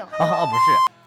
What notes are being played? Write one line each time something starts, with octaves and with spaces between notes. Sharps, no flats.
D#5
A5
C6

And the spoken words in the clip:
啊啊，不是，